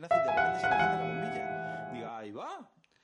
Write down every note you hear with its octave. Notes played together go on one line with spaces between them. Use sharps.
E5
G#5
F#5
F#5
G#5
F#5